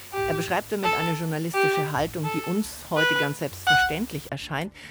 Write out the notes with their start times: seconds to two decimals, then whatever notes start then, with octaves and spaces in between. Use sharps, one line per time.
0.13 G4
0.84 A4
1.54 G4
2.25 A4
2.96 B4
3.67 F#5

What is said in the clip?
Er beschreibt damit eine journalistische Haltung, die uns heute ganz selbstverständlich erscheint.